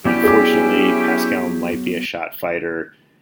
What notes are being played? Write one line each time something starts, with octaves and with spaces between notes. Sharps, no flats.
F#3 B3 C#4 E4 G4 D5
G#4 D6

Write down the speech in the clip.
Unfortunately, Pascal might be a shot fighter